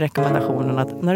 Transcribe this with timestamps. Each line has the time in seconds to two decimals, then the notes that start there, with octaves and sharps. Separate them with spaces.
0.17 C#3
0.23 C#4
0.29 A2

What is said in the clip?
rekommendationen att när